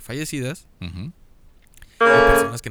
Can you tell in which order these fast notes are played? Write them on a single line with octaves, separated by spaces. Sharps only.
A#3 C#3 C#4 A3